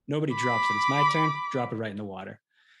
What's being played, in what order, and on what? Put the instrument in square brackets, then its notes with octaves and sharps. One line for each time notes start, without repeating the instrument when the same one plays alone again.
[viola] B5 D6